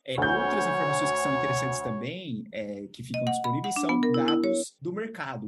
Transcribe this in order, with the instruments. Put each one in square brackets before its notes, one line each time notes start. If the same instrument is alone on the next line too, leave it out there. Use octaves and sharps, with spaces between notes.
[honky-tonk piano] D2 G6 [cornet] C#5
[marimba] D#5
F#5
B5
F#5
D4
B3
A#4
E4
E4
C#5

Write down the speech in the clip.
É, outras informações que são interessantes também, é, que ficam disponíveis, são dados do mercado.